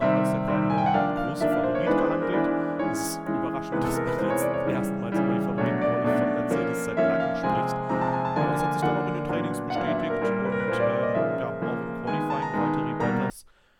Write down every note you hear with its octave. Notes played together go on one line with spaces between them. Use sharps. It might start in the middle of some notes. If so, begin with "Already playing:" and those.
C3 D#3 G3 C4 E5
C3 D#3 G3 C4
G#5
G5
F#5
F3 A#3 D4 F5
F5
F3 A#3 D4 E5
F5
C5
C#5
E3 G#3 B3 D4 B4
C5
B4
A#4
E3 G#3 B3 D4 B4
E3 G#3 C#4 C#5
E3 G#3 C#4
C3 E3 G#3 B3 B4
A4
A#4
B4
C3 E3 G#3 B3 C5
C#5
D5
C#5
C#3 E3 G3
C#3 E3 G3
B2 F#3 A3 D4 C#5
D5
B2 F#3 A3 D4
F3 A#3 C#4
F3 A#3 C#4 E5
F5
C3 F3 G#3 C4 G#5
C3 F3 G#3 C4 A#5
A5
G#5
A5
D3 F3 A#3 D4 G#5
G#5
D3 F3 A#3 D4 F#5
A#2 F#3 B3 D4
F#5
A#2 F#3 B3 D4 F5
E5
E5
A#4
A#2 G3 A#3 A#4
B4
A#4
B4
A#2 G3 A#3 C5
D5
D#5
C#3 F3 A#3 E5
C#3 F3 A#3
D#3 G#3 B3 G#5
A5
A#5
D#3 G#3 B3
B2 G3 A#3 A#5